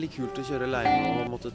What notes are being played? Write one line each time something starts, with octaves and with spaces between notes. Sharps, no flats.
G4
E3 C4 D4 F#5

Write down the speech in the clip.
litt kult å kjøre aleine og måtte